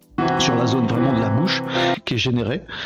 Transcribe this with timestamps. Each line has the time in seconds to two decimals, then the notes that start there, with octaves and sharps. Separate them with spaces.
0.18 C3 E3 F#4
0.96 C3 E3
1.74 C3 F4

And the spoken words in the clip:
sur la zone vraiment de la bouche qui est générée,